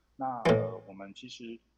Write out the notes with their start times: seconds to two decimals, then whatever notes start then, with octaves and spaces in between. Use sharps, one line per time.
0.46 A2 E3